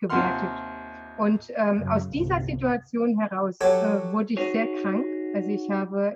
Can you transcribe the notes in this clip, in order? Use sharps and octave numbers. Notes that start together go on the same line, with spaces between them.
D#2 C3 F4 F#5 C6 F6
F#2 C#3
G1 C2
F#3 F#4 G4 A4 C#5
D#4 F#4 G#4 C#5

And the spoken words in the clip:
gewertet. Und ähm, aus dieser Situation heraus äh, wurde ich sehr krank. Also ich habe